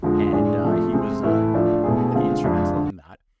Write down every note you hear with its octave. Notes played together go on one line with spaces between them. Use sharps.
F2 D3 F3 G#3
A2 G#3 D4 G#4
C3 F3 A3
C3 G#3 C4 G#4
A2 E3 A3 E4
F3 A3 D4 F4
B2 A3 E4 G#4
D3 G#3 C4 F4 G#4
F2 C3 G#3 D4 F4
D3